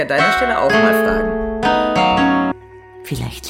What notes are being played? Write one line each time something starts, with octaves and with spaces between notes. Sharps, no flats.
F#4 C5 E5 F#5
A3 G#4
B3 D#4
F#3 F5
C#4